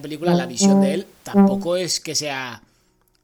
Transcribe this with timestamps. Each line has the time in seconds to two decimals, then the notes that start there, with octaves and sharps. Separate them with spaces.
0.25 F3
0.61 G3
1.35 G3